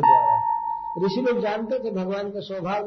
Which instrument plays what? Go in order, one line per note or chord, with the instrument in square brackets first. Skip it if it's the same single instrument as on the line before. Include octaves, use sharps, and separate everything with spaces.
[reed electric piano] A5 A#5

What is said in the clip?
द्वारा। ऋषि लोग जानते थे भगवान का स्वभाव,